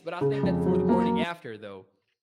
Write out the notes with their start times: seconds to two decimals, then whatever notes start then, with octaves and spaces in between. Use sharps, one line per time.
0.21 C#3
0.43 F2
0.66 F#3
0.89 A#3